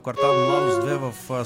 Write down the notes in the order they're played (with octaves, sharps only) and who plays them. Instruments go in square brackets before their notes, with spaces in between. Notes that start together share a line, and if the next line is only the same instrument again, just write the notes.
[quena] G#4 [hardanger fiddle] C#5
[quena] F#4
F4
F#4
F4
F4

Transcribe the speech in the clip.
квартал Младост 2 в